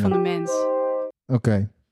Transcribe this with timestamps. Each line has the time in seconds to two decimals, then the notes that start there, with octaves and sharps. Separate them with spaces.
0.11 G4
0.48 D#4 C5